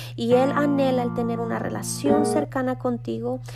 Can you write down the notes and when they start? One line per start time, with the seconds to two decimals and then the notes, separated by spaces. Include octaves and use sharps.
0.32 F3 A#3
2.06 G#3 A#3 F#5